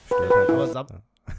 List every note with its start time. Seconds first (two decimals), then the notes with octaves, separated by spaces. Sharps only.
0.11 B4
0.30 B4
0.49 E4